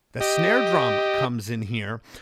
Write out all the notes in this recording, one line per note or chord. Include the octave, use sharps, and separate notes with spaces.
G4 D#5